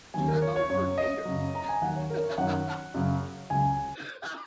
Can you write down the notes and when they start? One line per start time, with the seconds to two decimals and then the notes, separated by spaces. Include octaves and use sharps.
0.14 D#2 D#3 F#3 G#5
0.28 A#4
0.42 C#5
0.56 C#5
0.70 F#2 F#3 C#5
0.98 D#5
1.25 F#2 C#3 F#3
1.55 A#5
1.69 G#5
1.82 D#2 D#3 F#3 F#5
1.96 C#5
2.10 A#4
2.24 C#5
2.38 F#2 D#3 F#3 F#5
2.94 F#2 C#3 F#3
3.50 C#2 C#3 F#3 G#5